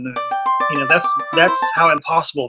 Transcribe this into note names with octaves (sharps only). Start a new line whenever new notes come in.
D5
G5
C6
D5
D5
G5
D6
D5
E4
C5
A5
D6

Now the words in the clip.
moon. You know, that's that's how impossible